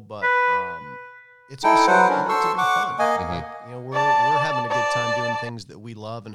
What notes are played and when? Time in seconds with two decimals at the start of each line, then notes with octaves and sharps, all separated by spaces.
0.23 B4
1.64 D#4 E4 A4 G5
1.87 F#3 B4 C5 F#5
2.09 F#3 C#4 D4 A#4
2.29 A4 C6 C#6 E6
2.58 F#5 C#6 D6
2.99 A#3 D#5 G#5
3.93 D5 A5
4.70 D5 A5